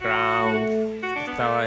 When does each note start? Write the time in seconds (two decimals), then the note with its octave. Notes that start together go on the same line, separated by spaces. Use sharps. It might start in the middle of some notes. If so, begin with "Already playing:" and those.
Already playing: F#4
0.41 A3
1.03 F#4
1.16 D4
1.27 B3
1.39 A3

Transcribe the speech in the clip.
Crown, estaba